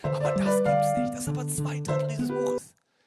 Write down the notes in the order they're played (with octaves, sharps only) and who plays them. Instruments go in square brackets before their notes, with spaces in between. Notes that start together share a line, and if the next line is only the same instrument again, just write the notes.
[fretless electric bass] D3 [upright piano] C5 E5
[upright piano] D5
C5 E5
[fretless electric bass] G3
[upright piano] B4 D5
[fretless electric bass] D3 [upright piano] D5 F5
[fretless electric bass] B3
D3
D3
[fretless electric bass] D3 [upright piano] C5 E5
[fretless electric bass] B3
[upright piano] G4 B4